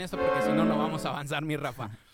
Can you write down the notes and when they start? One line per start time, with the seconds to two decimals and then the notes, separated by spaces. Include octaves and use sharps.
0.12 C#4 F#4 A4 C5
0.40 F#3 A3 D#4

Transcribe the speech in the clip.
esto porque si no no vamos a avanzar mi Rafa.